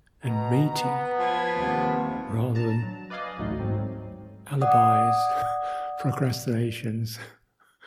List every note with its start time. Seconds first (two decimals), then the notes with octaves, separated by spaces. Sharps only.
0.25 B2 A#5
0.73 B3
1.19 F3 B4 G#6
1.57 D#2 C3 G3 B3
2.55 D4 A5 A#5
2.82 F#3
3.10 B4 D5 D#5 F5 G#5
3.38 A1 D2 F#3 A3 D#4
3.59 G#2 F#3 C4
4.62 D5 F#5 D#6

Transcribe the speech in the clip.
and meeting rather than alibis, procrastinations,